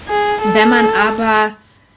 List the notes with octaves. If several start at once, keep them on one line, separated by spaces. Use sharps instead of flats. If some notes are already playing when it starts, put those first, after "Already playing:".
G#4
A4